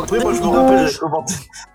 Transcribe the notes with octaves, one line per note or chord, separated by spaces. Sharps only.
F4
C4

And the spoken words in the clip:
Après, moi, je me rappelle, j'avais commandé...